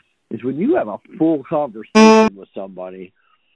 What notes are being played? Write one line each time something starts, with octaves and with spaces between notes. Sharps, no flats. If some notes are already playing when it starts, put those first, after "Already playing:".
A3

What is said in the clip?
is when you have a full conversation with somebody,